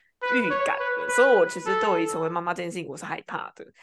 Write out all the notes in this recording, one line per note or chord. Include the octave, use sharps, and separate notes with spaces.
B4
C#5
B4
B4
A4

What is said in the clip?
预感了，所以我其实对于成为妈妈这件事情，我是害怕的。